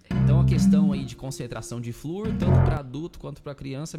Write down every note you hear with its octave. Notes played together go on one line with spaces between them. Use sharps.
C2 C4
F3 G3
F4
D#1 A#3
F1 F#2